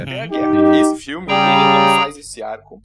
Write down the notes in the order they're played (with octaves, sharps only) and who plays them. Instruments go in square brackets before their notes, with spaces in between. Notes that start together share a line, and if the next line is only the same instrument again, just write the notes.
[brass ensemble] D#4 G4
[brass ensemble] C#3 G3 [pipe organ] G#4 G5 A#5